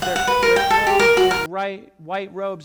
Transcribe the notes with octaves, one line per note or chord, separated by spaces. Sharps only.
F#5
F#5
B4
A#4
G5
A4
G4
A#4
F#4
A#4